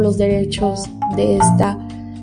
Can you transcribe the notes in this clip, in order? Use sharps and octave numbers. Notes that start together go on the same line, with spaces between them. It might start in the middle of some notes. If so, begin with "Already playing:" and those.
Already playing: G#2 F3
G5
G#5
A#2 F3 A5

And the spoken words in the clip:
los derechos de esta